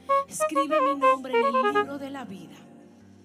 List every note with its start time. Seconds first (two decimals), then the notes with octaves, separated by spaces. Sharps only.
0.09 C#5
0.40 D#5
0.55 C#5
0.71 D#5
0.79 C5
0.86 C#5
1.02 C5
1.33 A#4
1.43 C#5
1.54 C5
1.63 G#4
1.75 G#4